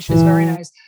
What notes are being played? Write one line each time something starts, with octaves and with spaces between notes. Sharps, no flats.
E3